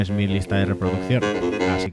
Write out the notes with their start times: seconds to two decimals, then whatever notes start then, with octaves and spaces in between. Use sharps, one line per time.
0.08 G#2
0.28 F#2
0.46 F2
0.84 F#2
1.21 G#2
1.34 F#2
1.40 F2
1.51 G#2
1.59 F#2